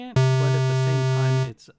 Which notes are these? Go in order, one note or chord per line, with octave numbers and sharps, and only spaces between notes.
C3